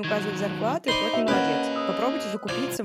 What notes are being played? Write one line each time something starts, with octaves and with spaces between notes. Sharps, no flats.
D#3 F#3 G#6
D#4 C5 D5 B5 C6 G6 F#7
F#4 E5
A#3 C#4 G4 B4 D#5 F#5 G#6 D7
C#5 D#6 E6
C2 F4 C5 D5 G#6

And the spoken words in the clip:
указывает зарплаты, тот не молодец. Попробуйте закупиться